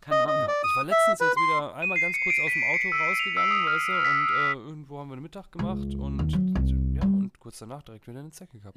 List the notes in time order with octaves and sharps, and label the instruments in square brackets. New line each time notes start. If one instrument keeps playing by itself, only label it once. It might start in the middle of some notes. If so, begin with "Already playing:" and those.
[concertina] D#5
D#5
D5
D#6
E5
B4
C6
[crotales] D#7
C7
C#7
D7
B6
C#7
E6
F7
E6
D#6
F6
B6
[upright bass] C#2
D#2
F#3
C2
G3